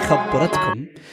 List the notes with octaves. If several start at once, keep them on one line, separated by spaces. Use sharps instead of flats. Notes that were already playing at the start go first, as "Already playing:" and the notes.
Already playing: F#3 G#3
F#3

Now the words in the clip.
خبرتكم